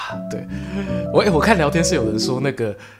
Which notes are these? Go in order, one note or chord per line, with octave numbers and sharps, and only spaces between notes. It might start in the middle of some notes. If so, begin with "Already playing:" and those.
A2 F#3 C#4 E5
C#2 C#3 G3 D4
E2 B2 F#3 B3 D4 D5
E5
D2 C#3 G3 C#4 D5
E5
D2 C#3 F#3 D5
C#5
F#4
A2 F#3 A3 C#4 E4
F#4
G4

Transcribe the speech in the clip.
对，我哎，我看聊天室有人说那个